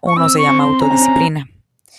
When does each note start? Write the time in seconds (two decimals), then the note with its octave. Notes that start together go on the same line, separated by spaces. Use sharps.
0.07 C#6
0.17 C4 E6
0.38 C#6
0.49 C4
0.59 C6
0.80 C#4 A#5
0.91 C4
1.01 C#4